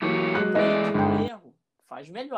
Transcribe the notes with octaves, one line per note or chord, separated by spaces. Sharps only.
E3 F#3 A3 A#3 G4 C#5
F#3 G#3 F#6
E2 G#3 A3 E4 G#4 D5 D#5
G1 G#2 G5